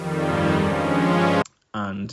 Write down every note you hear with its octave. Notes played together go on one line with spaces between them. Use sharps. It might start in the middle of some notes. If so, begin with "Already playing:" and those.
Already playing: F2 D#3 G3
G2 F3 G#3 C#4